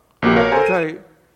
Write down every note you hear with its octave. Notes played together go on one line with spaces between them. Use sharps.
A#1 A#3 F#4 G4
F#4 G4 A#4 C#5 F5
A4 A#4 C5 G#5 A#5
D#7